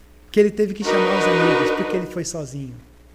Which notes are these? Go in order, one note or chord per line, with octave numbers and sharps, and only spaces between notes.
D4 D#4 F#4 A#4 B4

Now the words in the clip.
Que ele teve que chamar os amigos, porque ele foi sozinho.